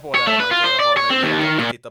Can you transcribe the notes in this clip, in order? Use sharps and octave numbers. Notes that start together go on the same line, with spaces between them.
C#5
A3
B4
F4
C5
D5
C#5
C4
D#2
D#3
A#2